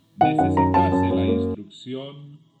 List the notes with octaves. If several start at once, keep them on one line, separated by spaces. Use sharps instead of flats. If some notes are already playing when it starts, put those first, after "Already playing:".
D#3 F#5
F#2 F#5
F#2 A#5
F#2 A5
F#2
F#2
A#3